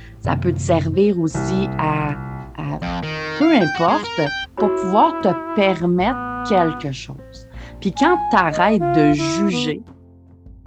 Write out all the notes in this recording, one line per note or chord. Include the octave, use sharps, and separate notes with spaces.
F#2 C3 D#3 A#3
C2
F2
D#3
F5
G5
F#4
G#3
A#4
G5
E4 F#4 C#5 B5
B3
G#5
D#5
F4
E4
B3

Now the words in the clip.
Ça peut te servir aussi à, à peu importe, pour pouvoir te permettre quelque chose. Puis quand tu arrêtes de juger